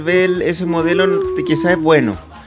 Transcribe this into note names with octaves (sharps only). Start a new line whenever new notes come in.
F#4
E4
G4
F#4
F4
E4
D#4